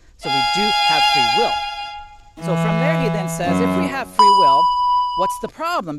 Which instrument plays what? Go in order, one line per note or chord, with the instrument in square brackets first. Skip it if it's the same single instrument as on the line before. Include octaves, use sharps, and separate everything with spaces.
[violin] F5 G#5
[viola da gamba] E3
F#2
[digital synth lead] B5